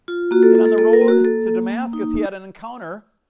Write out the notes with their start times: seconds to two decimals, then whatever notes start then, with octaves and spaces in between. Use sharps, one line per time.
0.08 F4
0.31 A#3 F#4
0.43 A4
0.55 F4 A4
0.66 A4
0.78 A#3 A4
0.93 A#4
1.01 A#3
1.08 F#4
1.24 A#3 A4
1.47 A#3
1.70 A#3
1.93 D#4